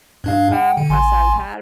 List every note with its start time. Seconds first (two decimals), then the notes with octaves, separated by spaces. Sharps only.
0.24 G2 D4 F5
0.52 F#5 G5
0.77 D3
0.89 A1 G#5 C6